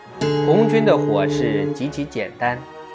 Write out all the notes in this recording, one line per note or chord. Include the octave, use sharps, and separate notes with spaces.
D3 G#4